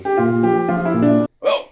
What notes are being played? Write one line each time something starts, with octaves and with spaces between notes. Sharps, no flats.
G4
A#2 F4
F3 G4
F3 F4
E4
A#2
D4